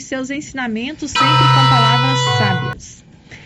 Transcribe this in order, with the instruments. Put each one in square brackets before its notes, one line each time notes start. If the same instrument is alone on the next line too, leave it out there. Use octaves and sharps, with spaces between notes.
[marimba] C3 G6 [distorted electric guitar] B4 [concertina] A#5 E6
[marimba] A2 [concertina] F#5